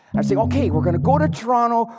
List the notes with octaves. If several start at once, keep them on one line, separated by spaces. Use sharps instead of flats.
C#3 G#3
C#4
F#2 B3
B3
C#3 B3
F#2 E3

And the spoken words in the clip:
I say, okay, we're going to go to Toronto.